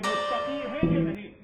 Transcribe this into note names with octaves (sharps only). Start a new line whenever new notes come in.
C5 D5 A#5
E3